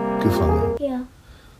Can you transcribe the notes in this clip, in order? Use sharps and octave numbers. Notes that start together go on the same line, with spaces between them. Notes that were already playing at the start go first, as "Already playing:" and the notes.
Already playing: C3 G3 A#3
F4
G4
G#4
A#4